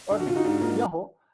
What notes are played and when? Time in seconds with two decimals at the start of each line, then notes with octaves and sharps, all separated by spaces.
0.11 D2
0.19 F#4
0.27 D3 F4
0.35 D#4 F#4
0.44 G#2 D4 F4
0.61 A#3